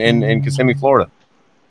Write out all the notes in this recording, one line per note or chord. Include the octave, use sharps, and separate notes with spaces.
C#3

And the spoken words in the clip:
in, in Kissimmee, Florida?